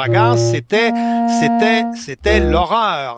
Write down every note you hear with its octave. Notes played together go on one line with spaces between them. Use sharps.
A#2
A#3
C#2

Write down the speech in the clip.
à gaz, c'était, c'était, c'était l'horreur.